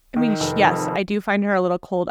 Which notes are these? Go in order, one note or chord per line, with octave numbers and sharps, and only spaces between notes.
D#3
F1
F2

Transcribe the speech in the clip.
I mean, yes, I do find her a little cold.